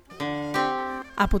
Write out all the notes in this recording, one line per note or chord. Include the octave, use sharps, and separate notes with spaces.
D3
C4 G4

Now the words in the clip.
Από